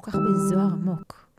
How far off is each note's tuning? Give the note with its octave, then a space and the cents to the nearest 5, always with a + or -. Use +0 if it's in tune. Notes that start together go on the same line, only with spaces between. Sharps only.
D#3 +40 G3 +0 E6 +0